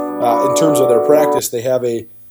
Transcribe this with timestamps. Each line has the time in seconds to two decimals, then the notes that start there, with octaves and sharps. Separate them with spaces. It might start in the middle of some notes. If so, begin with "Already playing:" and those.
Already playing: B2 B3 D4
0.08 G3
0.22 E4
0.30 G3 D4 F#4
0.51 D3
0.71 D3
0.92 D3
1.11 A2 B3 D4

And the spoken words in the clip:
Uh, in terms of their practice, they have a